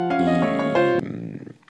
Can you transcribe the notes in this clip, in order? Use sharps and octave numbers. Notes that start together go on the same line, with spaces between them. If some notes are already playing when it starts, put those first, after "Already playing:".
Already playing: F3 F5 F#5
C#4 F5
D#5
A3 C#5
C#5
F4 C5